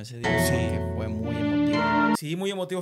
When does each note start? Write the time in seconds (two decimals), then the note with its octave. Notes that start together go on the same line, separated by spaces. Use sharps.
0.24 F2 B2 E3 F#3 A3
1.22 D4
1.73 A3 A#4 C6